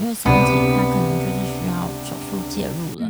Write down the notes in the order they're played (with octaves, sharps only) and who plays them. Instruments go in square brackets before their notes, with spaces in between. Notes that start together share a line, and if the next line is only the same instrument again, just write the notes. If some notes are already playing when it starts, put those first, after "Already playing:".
[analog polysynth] C#2 D4 G4 [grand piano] C3 [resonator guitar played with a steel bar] B3